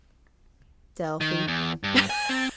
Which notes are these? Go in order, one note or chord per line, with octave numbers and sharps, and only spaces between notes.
D#3
E2
G2
G#5
C4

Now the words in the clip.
Delphi,